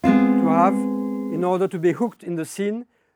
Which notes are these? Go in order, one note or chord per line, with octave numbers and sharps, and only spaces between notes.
G#3 B3 C4 F4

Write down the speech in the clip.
to have in order to be hooked in the scene